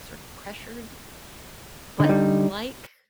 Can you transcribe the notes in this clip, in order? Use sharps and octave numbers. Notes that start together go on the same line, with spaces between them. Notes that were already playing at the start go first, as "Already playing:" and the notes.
D3 G3 D#4